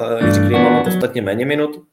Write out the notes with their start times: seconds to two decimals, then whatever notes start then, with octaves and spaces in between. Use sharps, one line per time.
0.21 G2 E3 A3 D4
0.54 E3 B3 D4 F#4
0.86 F#3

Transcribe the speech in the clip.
e, Jiří Klima má podstatně méně minut,